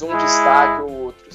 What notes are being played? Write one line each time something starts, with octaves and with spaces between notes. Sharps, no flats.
G#3 E4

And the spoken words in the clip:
um destaque ou outro.